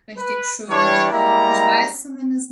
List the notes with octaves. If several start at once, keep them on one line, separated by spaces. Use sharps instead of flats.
B4
E3 G3 D4 C#5
G3 G#3 A#3 E4 A#5